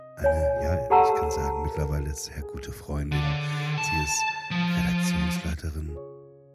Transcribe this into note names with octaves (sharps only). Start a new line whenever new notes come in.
C#5 G#5
G4 A4 F#5 A5 A#5 E6
D3
A5
F3